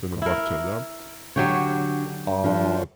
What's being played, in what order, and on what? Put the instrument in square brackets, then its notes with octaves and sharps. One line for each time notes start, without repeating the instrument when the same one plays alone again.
[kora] E4 A#4
[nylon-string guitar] D3 [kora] F#3 G4 C#5
[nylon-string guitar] F3 D4 A4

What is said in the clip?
Fenerbahča, da. A